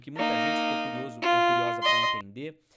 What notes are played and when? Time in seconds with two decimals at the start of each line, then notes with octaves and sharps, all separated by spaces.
0.16 A#3 D#4
1.22 F4
1.82 D#5 C6